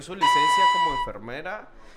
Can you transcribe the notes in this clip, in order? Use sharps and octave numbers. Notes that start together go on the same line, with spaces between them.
B5